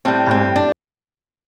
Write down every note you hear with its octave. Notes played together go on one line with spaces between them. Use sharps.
A2 G3 C4
C4
D4